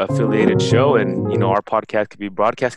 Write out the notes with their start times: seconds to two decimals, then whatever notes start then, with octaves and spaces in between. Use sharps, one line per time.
0.09 C#3 C5
0.24 C4 G#4
0.40 F#3 A#4
0.55 C3 A#4
0.70 C3 C5
0.86 A#3
1.02 F#3
1.18 G#2
1.25 G#4
1.32 A#2 A#4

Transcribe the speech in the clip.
affiliated show, and you know our podcast could be broadcast.